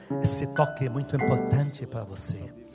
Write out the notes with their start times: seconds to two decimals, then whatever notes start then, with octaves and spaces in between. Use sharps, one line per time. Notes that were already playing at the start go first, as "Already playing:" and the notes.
0.10 C#3
0.56 E5 F#6
1.19 B2 G3 A3 F#5 B6 C7